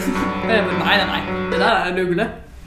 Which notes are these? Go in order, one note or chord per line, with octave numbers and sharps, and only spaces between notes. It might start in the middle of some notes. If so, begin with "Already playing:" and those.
Already playing: F#3 G3 A4
G2
F#3
G2
G2
F#3
B4